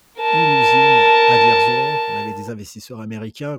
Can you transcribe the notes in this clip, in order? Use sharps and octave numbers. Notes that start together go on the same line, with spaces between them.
A#4 A5